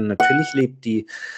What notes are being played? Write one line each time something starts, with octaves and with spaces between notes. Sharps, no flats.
F#5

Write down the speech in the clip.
Natürlich lebt die